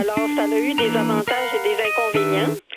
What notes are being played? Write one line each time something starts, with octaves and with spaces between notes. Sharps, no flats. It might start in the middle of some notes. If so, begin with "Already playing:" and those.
D4
E3 A#3 D4 B4 A#5
A#4 F5 F#5 B5
D#5
D#3 D4 B4 E5 E6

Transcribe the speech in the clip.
Alors, ça a eu des avantages et des inconvénients.